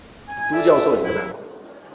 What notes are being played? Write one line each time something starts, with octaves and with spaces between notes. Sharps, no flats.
G#5
A4 D5 E5
C#2 F3 F#3 E4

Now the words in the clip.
都教授也没办法。